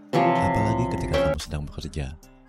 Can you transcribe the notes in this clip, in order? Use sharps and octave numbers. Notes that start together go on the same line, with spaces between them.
C3 E3 F3 C#5
C#4 C#5 E5 G5